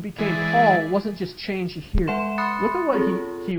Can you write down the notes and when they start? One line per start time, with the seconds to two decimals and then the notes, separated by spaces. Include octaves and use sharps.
0.19 E3 G#3 D5
2.07 G#3 B4 E5 F#5 C6 E7
2.38 B5 C6 D#6 F#6 A6 C#7
2.93 C4 F4 G#4 A4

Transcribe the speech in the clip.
became Paul, wasn't just changed here. Look at what he, he